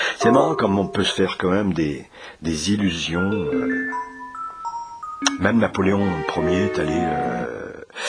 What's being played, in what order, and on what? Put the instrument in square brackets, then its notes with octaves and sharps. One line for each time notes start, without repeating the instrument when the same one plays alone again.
[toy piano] F4 G4 G#4 F5
[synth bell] F7
F6
A4
C4
A6
B5
E6
A#5
D#6
C#4
[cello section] G4 A#4
[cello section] D#4 A4 [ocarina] F#4 [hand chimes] D#5
[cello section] F3 A#3 B3 [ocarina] F#5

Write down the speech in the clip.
C'est marrant comme on peut se faire quand même des, des illusions. Euh, même Napoléon Ier est allé euh,